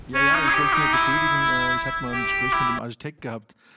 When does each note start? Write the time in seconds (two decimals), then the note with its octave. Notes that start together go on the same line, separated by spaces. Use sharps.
0.14 C#4
0.34 D#4
0.49 G#4
0.53 G4
0.73 D#4
0.93 E4
2.13 G4
2.52 E4